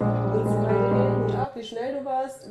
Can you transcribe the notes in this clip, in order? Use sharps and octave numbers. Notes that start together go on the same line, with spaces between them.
A#1 G#3
G3
A#2 G#3
G3
A#1 G#3